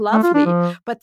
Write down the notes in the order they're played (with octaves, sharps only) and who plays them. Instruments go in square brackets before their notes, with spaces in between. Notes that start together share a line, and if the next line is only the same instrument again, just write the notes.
[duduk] A3
F4
D4
F3